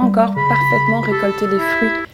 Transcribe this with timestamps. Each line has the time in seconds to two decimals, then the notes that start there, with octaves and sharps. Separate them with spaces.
0.02 G3
0.37 C#3 B5
0.70 C#3
1.12 G4 A4
1.57 E4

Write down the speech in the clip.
encore parfaitement récolté les fruits